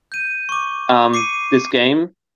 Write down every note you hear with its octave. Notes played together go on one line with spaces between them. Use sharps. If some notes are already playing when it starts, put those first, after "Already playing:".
G6 D#7
C#6 D6
D6 C7 C#7 D#7